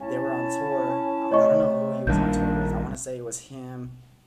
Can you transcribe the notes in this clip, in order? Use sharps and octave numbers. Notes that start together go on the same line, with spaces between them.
C#4 E4 A5
C3 A3 C#5 D#5 C#6
A#1 D#3 G3 A#3 D4 G6